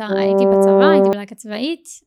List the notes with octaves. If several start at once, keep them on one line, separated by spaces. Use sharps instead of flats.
G3